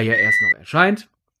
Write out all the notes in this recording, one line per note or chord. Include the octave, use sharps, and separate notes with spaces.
A#6
B6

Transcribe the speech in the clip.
ja erst noch erscheint.